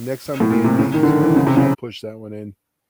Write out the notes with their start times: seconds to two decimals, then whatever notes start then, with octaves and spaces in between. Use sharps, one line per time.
0.40 A2
0.50 A#2
0.64 C3
0.79 C#3
0.94 D#3
1.03 D3
1.08 D#3
1.22 E3
1.36 C#3
1.47 C3
1.57 C#3